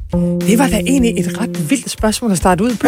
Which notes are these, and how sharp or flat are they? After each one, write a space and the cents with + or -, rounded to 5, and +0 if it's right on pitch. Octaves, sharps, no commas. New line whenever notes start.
F3 +0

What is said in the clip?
Det var da egentlig et ret vildt spørgsmål at starte ud på.